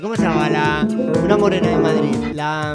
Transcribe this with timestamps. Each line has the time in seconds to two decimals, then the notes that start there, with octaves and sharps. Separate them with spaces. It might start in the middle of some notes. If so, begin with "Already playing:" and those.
0.18 E3 A3
0.34 F4
0.50 G#4
0.67 G#4
0.82 A3
0.98 C4
1.08 D#3
1.13 E3 C4
1.30 F3 G#4
1.46 E3 G#4
1.61 D#3 A3
1.73 D3 G#4
1.86 D#3
1.94 D3 A3
2.10 A#3